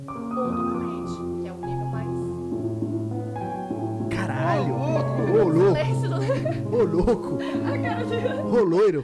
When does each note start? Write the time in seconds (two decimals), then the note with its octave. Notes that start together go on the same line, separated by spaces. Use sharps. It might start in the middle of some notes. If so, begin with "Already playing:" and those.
Already playing: C#3
0.08 D6
0.15 A#3
0.31 D#6
0.45 F2
0.52 D#6
0.74 F2 D6
1.04 F2
1.34 F3
1.63 C3 G#5
1.93 F2
2.22 F2
2.52 A2
2.82 A2
3.11 B3
3.36 G#5
3.41 F#3 G5
3.70 A2
4.00 A2
4.29 C3 G5
4.51 F5
4.59 C3
4.73 D5
4.89 A3
4.96 C#5
5.18 E3 D5
5.47 C3
5.77 C3
6.07 C#4
6.37 A2
6.65 G#3
6.96 F3
7.25 C#4
7.54 A2
7.84 G#2 F5
8.13 G#2
8.43 G#3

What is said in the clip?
ou tomar leite, que é o nível mais. Caralho! Ô, louco! Ô, louco! Ô, louco! Ô, loiro!